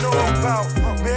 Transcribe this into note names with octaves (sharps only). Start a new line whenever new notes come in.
C#3
F3
C3